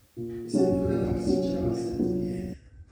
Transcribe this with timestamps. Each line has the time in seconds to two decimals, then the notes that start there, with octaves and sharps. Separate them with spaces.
0.16 A#2
0.53 F#3 C#4 F#4
0.90 A#2
1.27 F#3 C#4 F#4
1.63 A#2
1.99 F#3 B3 F4